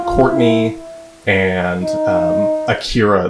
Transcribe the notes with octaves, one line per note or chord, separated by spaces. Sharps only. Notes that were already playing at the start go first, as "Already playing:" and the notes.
Already playing: F4
E4
D#4